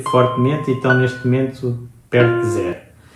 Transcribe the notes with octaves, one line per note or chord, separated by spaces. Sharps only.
C6
F#6
F4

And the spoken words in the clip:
fortemente e estão neste momento perto de zero